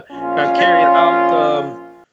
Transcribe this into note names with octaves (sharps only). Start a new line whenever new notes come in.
A#1 C#4 F4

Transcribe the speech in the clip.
got carried out. Um,